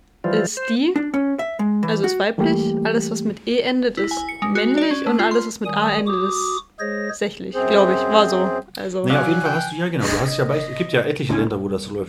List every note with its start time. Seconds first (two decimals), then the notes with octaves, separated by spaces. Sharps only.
0.24 E3 F3 G3 F4
0.57 C5
0.96 D4
1.14 C#4
1.39 E5
1.59 G#3
1.83 E3
2.04 F#4
2.38 E3 G3 A3 A#3 G4
3.97 E4
4.11 G#5
4.29 C#7
4.42 G#3
4.55 F#4
4.77 D5
4.91 C#4
5.06 A3
5.19 F4
5.31 C6
5.65 D#3 G3 G#5 D#6
6.07 F#4 D6 D#6
6.80 G#3 G#4 C5 C#5 A#6
7.54 F#2 C4 G#4 C5
9.10 F#3 D5 F5 G#5 F#6
9.45 G5
10.02 D4 G#4 D#5
11.29 C#2 B3 C#4 D4 E4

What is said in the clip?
ist die. Also ist weiblich. Alles, was mit E endet, ist männlich. Und alles, was mit A endet, ist sächlich. Glaube ich. War so. Also. Nee, auf jeden Fall hast du, ja genau, du hast ja, es gibt ja etliche Länder, wo das so läuft.